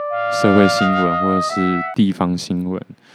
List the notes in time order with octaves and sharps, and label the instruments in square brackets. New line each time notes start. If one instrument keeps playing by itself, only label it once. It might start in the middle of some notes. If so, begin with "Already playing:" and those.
Already playing: [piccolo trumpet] D5
[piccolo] F5
[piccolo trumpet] D#5
[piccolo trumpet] E5 [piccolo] F#5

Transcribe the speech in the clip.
社会新闻或者是地方新闻，